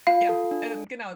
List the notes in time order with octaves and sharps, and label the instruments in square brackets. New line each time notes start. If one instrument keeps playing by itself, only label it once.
[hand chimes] F4 [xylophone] F5
[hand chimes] A4
D4